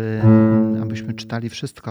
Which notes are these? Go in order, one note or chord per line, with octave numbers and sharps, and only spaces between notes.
A2